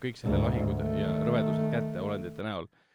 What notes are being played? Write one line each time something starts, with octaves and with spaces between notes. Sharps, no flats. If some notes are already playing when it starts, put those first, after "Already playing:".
D2 G#2
D#3 A3